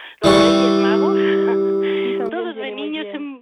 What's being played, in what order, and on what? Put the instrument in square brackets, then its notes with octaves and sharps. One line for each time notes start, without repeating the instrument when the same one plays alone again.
[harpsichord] E3 G3 C#6